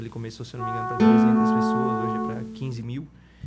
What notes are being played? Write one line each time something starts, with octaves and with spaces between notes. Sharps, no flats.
F#4
A3 B3
F#4